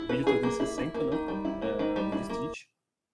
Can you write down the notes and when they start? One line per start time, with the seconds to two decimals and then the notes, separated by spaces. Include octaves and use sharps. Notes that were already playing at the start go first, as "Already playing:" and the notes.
Already playing: E4
0.09 B4
0.27 G#4
0.43 A#3
0.60 E4
0.78 E4
0.94 A#3
1.12 D#3
1.28 G3
1.45 E4
1.62 A#3
1.79 D#3
1.96 G3
2.12 E4
2.30 A#3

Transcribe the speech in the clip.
vídeo 360, né? É, a Video Street.